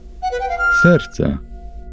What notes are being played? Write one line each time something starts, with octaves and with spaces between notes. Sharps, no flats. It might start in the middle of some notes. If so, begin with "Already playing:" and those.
F#5
B4
G5
F5
F6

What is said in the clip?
Serce.